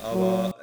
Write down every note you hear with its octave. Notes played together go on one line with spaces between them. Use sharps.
F#3